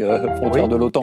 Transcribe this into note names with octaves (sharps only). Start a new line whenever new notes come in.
G3 F5
E2 F5
E2 E5 G5
E3